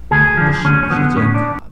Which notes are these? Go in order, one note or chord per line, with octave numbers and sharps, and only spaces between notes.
D2 G#4
D3 F3
D2 C#4
C#4
F3 B3
D3
A2 C#4
D4